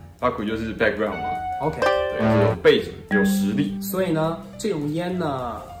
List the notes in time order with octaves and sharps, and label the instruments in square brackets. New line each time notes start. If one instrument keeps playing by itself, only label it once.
[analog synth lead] F#5
[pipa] G4 C5 [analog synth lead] D5
[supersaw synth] A2
[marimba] G3 G#6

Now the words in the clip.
巴库就是 background 嘛，OK，对，这种背景有实力，所以呢，这种烟呢，